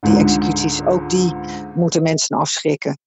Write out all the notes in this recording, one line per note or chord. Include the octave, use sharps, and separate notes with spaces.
C#2 G#2 D3